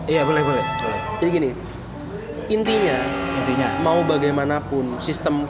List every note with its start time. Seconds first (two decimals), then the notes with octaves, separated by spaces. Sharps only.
0.12 E5 A5
2.66 C#4 G4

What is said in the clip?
Iya, boleh, boleh. Boleh. jadi gini intinya Intinya. mau bagaimanapun sistem